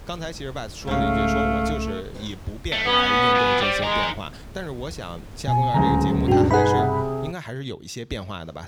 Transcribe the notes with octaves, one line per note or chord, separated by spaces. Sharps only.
C2 G#2 C#3 A3 F5
A3
B3 C#4
F3 G#5
G3 C4 G4 D5
D#3 G#3 A#5
B2 G#5
D1 C#2 D3 F#3 A3 A#5
G2 B2 G3 D4 F#4 G5
D#4 G#4 B4 F#5 B5
C3 G#4